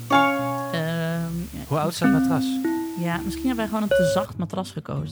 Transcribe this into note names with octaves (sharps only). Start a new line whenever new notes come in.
C#4 C#5 F5 G#5 C#6
C4
E4
C#5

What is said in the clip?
Ehm, ja, Hoe oud is dat matras? Ja, misschien hebben wij gewoon een te zacht matras gekozen.